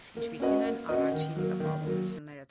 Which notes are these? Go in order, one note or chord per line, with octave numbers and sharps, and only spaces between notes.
A#3
C#4 F#4 B4 D#5
A#3
C#4 F#4 B4 D#5
D#3
F#3 A#3
D#3
F#3 A#3